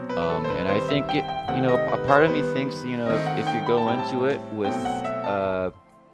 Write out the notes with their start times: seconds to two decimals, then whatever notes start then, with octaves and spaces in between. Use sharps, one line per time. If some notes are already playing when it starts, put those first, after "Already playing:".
Already playing: B2 F#3 C4
0.09 B4
0.22 B4
0.29 A4
0.44 C5
0.50 B4
0.68 D#3 G3 C4 C5
0.88 E5
1.09 G5
1.29 G5
1.48 C3 D#3 A3 C4 F#5
1.68 D#5
1.88 B4
2.08 C5
2.27 D#3 G3 B3 B4
3.06 D#3 A3 C4 D#5
3.26 F#5
3.47 G5
3.66 B5
3.77 A5
3.86 A2 G3 C4 G5
3.99 A5
4.64 B2 F#3 A3 C4 G5
4.85 F#5
5.04 E5
5.24 A5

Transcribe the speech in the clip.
um and i think it you know a part of me thinks you know if, if you go into it with uh